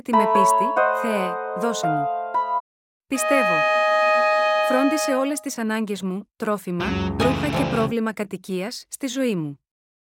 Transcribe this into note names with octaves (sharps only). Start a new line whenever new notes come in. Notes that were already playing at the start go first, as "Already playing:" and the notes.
A3 A#5 B5
C#5
C5 D#5 F#5
F5
B5
D#5 G#5
C#2 F#2 F#3
C#3 E3 A3 D#5 G#5
E3 F3 G3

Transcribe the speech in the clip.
τι με πίστη, Θεέ, δώσε μου. Πιστεύω. Φρόντισε όλες τις ανάγκες μου, τρόφιμα, ρούχα και πρόβλημα κατοικίας στη ζωή μου.